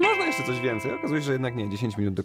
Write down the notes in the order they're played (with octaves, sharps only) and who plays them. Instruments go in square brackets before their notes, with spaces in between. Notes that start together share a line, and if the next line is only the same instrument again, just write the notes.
[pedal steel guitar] E4 C5 G5